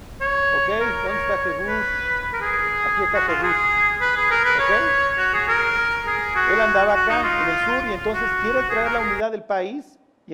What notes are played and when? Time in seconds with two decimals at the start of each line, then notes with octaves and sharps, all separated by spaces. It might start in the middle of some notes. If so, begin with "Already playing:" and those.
0.21 C#5
0.80 A#4
1.08 C#5
1.67 B4
2.33 A#4
2.41 G#4
3.14 F#4
3.28 F4
3.43 G#4
4.01 B4
4.16 G#4
4.31 A#4
4.45 B4
4.60 C#5
5.18 F#4
5.34 G#4
5.49 A#4
6.07 G#4
6.36 F#4
6.95 F#4
7.10 D#4
7.24 F4
8.12 F#4
8.70 G#4
8.84 A#4
8.99 G#4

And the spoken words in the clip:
¿ok? ¿Dónde está Jebús? Aquí está Jebús, ¿ok? Él andaba acá en el sur y entonces quiere traer la unidad del país y